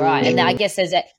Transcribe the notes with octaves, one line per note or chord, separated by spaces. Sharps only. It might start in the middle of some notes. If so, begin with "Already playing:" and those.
Already playing: C#3
B2 B3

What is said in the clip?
right. And I guess there's a,